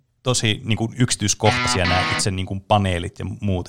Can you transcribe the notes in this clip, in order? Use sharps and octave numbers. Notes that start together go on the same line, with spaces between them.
B2
D#3 B3